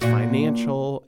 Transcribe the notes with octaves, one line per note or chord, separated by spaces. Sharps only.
A#2 F#4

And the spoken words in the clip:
financial